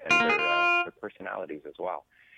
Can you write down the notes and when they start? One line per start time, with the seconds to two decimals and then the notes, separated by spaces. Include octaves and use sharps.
0.11 F4
0.20 A#3
0.29 G#4
0.39 F4